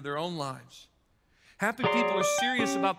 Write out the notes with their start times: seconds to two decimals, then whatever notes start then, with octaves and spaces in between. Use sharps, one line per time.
1.84 F#3 G#4 D5 A#5 C6
2.21 D5
2.38 G5
2.59 C#4 G4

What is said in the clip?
their own lives. Happy people are serious about